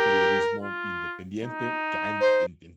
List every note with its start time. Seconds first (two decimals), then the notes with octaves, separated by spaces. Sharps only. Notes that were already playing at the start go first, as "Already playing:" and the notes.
Already playing: G4 A#4
0.63 F4
1.42 D#4
2.20 C5